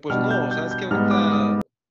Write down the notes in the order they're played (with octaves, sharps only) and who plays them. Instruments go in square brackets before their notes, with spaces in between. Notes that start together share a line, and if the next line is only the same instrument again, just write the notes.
[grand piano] B2 G3 D4 F6
G6
G6
G6
G#2 G3 B3 F6
D6
D#6